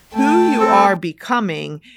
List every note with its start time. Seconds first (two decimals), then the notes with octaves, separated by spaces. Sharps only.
0.14 A3 G5 A5
0.60 C4 A4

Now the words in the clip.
who you are becoming